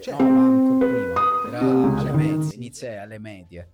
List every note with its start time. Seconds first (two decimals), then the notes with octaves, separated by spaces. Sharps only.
0.20 C4
0.81 B4
1.16 D#6
1.61 C3
1.83 C#2
2.14 D#3